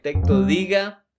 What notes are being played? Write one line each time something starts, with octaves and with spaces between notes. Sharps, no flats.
F#2
F2
G3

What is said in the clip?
texto diga